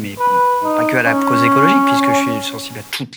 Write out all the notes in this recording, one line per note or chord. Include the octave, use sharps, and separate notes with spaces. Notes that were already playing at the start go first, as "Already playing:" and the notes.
B4
D#4
C#4